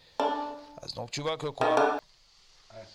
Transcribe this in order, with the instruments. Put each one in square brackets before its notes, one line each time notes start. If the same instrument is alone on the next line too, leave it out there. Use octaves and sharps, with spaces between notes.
[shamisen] D4
D#3
D3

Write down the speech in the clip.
Donc tu vois que quoi?